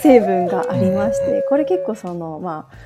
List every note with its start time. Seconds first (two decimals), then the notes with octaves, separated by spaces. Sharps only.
0.04 F#5
0.21 D#5
0.25 F5
0.47 B4
0.69 C#5